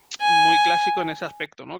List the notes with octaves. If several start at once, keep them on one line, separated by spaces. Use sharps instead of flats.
G#5